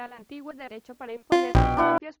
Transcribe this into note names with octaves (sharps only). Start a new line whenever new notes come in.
F4
A#1 B2 G5
D4 E4 F#5